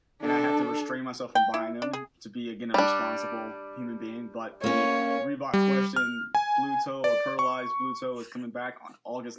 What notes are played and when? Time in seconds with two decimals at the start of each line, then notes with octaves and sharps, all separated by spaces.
0.21 D4 A4
1.35 G5
1.54 E4
1.82 D4
1.93 G#4
2.74 G3 D4
4.64 A#3 C#4 C#5
5.54 G3
5.96 F6
6.35 G#5
7.04 D5
7.39 C#6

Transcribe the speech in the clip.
and I had to restrain myself from buying them to be again a responsible human being. But the Reebok question blue toe or pearlized blue toe is coming back on August